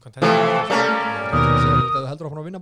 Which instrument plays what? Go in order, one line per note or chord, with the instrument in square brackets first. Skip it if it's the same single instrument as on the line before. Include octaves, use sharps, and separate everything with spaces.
[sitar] C3 E3 F3 [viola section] A3 A4
[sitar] G3 A#3 C#4 [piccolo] A#5
[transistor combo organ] D#2 B2 [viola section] A#4 [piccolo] D#6